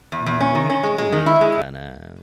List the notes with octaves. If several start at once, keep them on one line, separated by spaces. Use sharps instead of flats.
E2
E2
C#4
D#3
C#4
G#3
G#3
D#3
E4
G#3